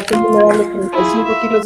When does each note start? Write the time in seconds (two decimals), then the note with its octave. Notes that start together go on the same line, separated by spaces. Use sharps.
0.13 F4
0.93 E4 G#4
1.23 E5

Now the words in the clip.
aquí me dan los 35 kilos